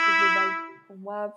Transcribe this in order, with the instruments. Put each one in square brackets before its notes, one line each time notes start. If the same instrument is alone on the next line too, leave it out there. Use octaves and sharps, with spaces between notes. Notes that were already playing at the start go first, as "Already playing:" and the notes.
Already playing: [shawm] E4